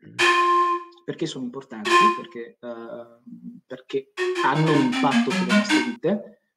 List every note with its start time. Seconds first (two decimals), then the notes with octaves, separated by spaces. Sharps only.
0.19 F4
1.85 F#4
1.89 F4
4.18 F#4
4.36 F4
4.55 D#4
4.66 F4
4.73 D#4
4.93 C4
5.11 A#3
5.31 F#3
5.50 G#3
5.69 D#4